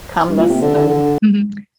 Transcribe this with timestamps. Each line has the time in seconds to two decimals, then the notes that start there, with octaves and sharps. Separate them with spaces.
0.28 G2
0.37 A#2
0.49 C3
0.62 D3
0.75 D3
0.87 D3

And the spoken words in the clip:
Kam das? Ähm mhm.